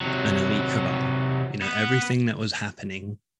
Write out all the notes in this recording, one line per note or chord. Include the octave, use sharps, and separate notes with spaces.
C3 F#3
B3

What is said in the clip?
an elite cabal. You know, everything that was happening